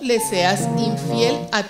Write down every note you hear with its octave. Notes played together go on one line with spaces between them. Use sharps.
C#3 A5
E3 F3 A#3 A#4
A#2